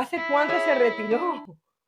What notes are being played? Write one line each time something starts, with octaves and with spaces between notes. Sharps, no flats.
E4
G#4 C#5 E5
D4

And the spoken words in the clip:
¿Hace cuánto se retiró?